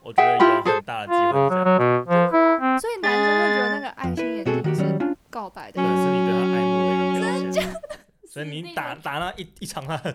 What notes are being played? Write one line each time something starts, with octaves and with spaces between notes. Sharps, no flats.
G#4 E5 F#5 G5
E4 F4 G4 B5
G#4 A4 C5
F4
C#3
F#3
F#3
B2
F3
E4
C4
G#3 G#4 A6
F2
E4 B4
B2 C4 F#4 G#4 A4
D#3 F#4 G4
D#3 F#3 G3 C#4
C#4 D4 F4
F#3 C#4